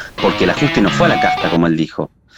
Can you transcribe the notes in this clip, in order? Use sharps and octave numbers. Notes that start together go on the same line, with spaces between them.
D#4 C5
E3
C#2
D3 F#5
G4 B4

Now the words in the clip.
porque el ajuste no fue a la casta, como él dijo.